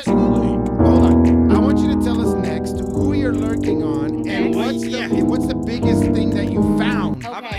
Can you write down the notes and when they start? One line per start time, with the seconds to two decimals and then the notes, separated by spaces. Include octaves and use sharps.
0.06 B1 A#2 G3 A#3
0.79 E2 B2 A#3 C#4 E4
1.50 B2 G#3 D#4 G#4
2.22 B2 G3 B3 G4
2.95 G1 G2 G3
3.66 A#2 A#3 D#4 G#4
4.37 A#2 A#3 E4 G4
5.10 G#2 D#3 G#3 B3 E4
5.82 G1 G2 E3 A#3 E4
6.54 G1 G2 D#3 G#3